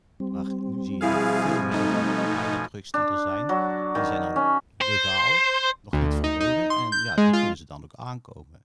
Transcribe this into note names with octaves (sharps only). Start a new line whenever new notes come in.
G3 C4
B2 F3 E4 G#4 F5 G#5
A3 D#4
D4
F#3
D#3
C#4
C5
D2
D#4
D#4
C6
G6
G#3
F4